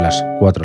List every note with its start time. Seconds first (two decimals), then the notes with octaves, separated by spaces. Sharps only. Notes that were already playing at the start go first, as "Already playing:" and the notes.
Already playing: D5 F#5
0.09 C#3